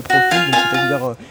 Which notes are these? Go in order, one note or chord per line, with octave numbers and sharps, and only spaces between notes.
F#4
F4 F5 G#5
F4 F5 G#5
F4